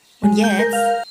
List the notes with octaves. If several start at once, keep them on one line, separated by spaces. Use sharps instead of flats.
G#3
G6
A#4
F5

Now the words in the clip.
Und jetzt,